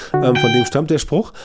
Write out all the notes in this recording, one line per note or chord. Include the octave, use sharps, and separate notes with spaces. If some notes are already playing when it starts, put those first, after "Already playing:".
D3 F#4
G5